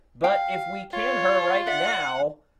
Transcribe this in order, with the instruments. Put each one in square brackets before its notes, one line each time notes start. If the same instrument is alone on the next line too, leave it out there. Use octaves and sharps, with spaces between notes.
[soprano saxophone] F5 [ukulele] G5
[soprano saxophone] F4 [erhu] C#5
[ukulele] D5 E5 [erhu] F#5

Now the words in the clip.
But if we can her right now,